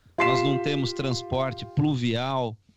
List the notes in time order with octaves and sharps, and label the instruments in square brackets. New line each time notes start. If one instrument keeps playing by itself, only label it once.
[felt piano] F4 G4 C6 B6 C7 E7